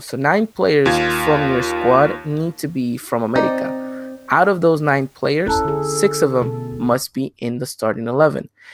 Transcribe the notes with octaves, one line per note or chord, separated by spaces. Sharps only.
D#2 F4 G#6
C4 D#4 D5
C#4 E4 A4 A5 A#5 F#6
D3 G#4
B2 A4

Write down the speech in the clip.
So nine players from your squad need to be from America. Out of those nine players, six of them must be in the starting 11.